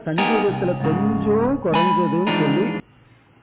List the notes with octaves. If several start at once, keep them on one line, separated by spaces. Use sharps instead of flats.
A#3 B3 D#4 G4 G#4
C2
C#2 G#2 C#3
G#3 G#5 B5
E3 F3 G#3 D4 D#4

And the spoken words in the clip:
சஞ்சீதத்துல கொஞ்சம் குறைஞ்சதுன்னு சொல்லி